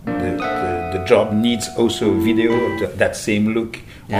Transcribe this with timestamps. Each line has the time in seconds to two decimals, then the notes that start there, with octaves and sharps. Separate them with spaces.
0.07 F3 A#3 D4
0.40 A4 C5 E5 F#5 D#6
2.03 A3 E4
2.50 G4 D#5 G5 B5